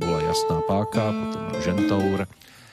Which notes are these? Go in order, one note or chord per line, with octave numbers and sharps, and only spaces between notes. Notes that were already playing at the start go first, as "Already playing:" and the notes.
A4
A3
C5
D#4
G4